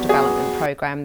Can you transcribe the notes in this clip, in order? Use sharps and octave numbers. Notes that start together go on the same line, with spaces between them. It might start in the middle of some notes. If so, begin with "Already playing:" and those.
Already playing: E2 F#3 G4
F#4 G#4
B3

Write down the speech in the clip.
development program